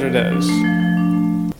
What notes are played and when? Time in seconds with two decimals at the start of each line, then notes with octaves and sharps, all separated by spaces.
0.01 F3
0.16 F3
0.32 D4
0.49 A3
0.64 F3
0.80 F3
0.97 D4
1.13 A3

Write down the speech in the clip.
it is.